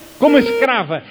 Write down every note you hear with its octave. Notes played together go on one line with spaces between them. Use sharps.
A#4
A#4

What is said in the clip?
como escrava.